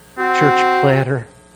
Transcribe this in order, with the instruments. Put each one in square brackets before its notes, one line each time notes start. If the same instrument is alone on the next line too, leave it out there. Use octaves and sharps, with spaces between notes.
[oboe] C4 [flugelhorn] F#4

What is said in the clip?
church planter.